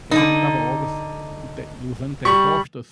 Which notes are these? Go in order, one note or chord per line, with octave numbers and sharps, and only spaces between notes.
D3 D#4
G3 C#6